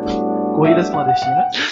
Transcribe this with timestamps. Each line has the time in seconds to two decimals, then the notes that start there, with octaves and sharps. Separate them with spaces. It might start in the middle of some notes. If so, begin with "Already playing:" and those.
Already playing: A2 G3 B3 D4 F#4
0.64 E5
0.94 F#5
1.08 F#5
1.22 F#5
1.37 G5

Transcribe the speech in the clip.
Corridas clandestinas.